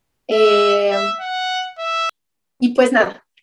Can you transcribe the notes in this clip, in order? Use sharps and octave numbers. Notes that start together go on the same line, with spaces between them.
E5
E5
F#5
E5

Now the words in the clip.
Eh, y pues nada.